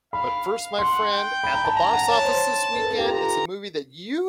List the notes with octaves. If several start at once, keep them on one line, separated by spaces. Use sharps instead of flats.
F5 B5
F5
F#5 C6
G5
B5
A#5
A5
G#5 A#5
F#5
C#5 A5
C5
B4
A4
A#4
A4
G4
F4 A#5